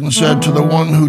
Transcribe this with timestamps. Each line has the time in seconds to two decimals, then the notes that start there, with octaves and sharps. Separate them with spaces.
0.16 A3
0.27 B3
0.37 E3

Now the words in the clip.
and said to the one who